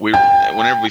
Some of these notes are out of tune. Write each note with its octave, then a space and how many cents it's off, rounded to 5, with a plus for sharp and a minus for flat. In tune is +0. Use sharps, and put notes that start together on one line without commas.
G5 +25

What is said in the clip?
We were, whenever we